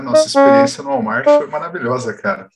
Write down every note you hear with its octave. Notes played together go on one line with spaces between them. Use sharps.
D#4
C#4
D4